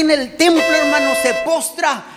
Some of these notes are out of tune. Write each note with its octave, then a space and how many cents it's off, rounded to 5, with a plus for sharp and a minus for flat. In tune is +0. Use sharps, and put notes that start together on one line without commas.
C5 +0 E5 +0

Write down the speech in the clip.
en el templo, hermano, se postra